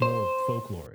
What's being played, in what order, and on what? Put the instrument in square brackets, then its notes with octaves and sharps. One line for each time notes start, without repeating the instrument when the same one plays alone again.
[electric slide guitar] C5